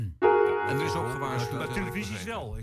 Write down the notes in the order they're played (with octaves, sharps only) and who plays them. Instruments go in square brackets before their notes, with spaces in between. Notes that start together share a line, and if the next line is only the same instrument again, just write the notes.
[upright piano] F#4 G#4 A#4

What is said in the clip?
Mm. Ja, en er is ook gewaarschuwd. Maar televisie wel.